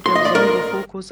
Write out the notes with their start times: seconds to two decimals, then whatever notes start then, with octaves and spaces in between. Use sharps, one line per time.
0.06 C6
0.15 D#5
0.25 D5
0.35 A#4